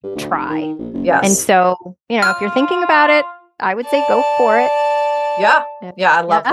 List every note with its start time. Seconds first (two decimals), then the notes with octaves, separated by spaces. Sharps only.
0.04 G2
0.15 D2
0.32 F1
0.49 D#3
0.62 D#3
0.79 A#1
0.93 F#1
1.07 F#2
1.22 C2
2.22 F4 F6
3.85 D5 A5